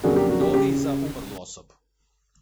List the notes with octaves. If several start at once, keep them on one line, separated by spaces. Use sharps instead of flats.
F2 C#3 F#3 A#3 D4 F#4 G#4
G4
F#4
G4
C#3 G4